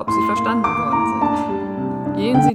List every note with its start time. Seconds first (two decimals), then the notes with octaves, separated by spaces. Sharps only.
0.07 A2 C6
0.36 A#3
0.64 A#3 D6
0.92 A2 A#5
1.21 D4 A5
1.49 G3
1.78 C3
2.06 D4
2.34 D3 G5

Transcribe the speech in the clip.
ob Sie verstanden worden sind. Gehen Sie